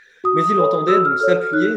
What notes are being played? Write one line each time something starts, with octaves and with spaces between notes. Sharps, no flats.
F#4 D#6
A4 C#5
F#4 E6
F6
A4 C#5 F6
D#4 F#6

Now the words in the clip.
Mais il entendait donc s'appuyer,